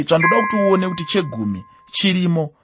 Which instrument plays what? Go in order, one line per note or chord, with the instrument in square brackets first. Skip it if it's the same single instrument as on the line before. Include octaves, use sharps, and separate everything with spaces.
[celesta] C6 G#6 B6 C7 D7